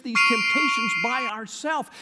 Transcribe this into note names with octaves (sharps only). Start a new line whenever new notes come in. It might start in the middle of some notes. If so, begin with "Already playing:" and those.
C#6 F6 C7 D7 D#7 F7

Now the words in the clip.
these temptations by ourselves.